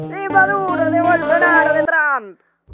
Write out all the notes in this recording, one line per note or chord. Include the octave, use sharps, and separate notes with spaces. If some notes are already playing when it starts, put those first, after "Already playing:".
Already playing: D#3
A1 D4
A1 D#4
A1 E4
D4
D#4
D#3 D#4
D4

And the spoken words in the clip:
De Maduro, de Bolsonaro, de Trump.